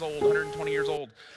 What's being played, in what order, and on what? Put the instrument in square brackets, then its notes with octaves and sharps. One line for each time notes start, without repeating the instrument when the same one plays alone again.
[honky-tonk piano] G#4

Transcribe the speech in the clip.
old, 120 years old,